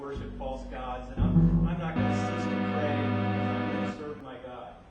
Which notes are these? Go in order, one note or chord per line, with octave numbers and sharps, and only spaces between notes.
G1
G1 F3
E3
G#2 G3 B3